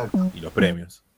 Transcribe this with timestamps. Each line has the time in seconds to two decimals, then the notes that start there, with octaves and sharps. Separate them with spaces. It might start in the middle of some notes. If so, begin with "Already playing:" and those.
0.14 F#3
0.60 F3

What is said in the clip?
los premios.